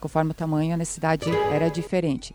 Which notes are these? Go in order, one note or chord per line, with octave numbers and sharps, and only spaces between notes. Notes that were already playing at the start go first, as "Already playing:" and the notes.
D5
B4
G#4